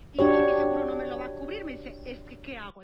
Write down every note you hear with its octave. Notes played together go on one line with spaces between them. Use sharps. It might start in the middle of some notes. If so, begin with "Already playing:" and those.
D4 F#4 G4 C#5